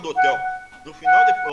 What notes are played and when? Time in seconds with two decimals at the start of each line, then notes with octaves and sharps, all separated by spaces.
0.16 F#5
1.05 F#5